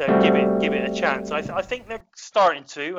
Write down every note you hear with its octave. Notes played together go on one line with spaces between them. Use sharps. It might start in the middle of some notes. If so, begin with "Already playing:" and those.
G3 A3 C4 F#4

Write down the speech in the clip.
give it give it a chance. I, th- I think they're starting to.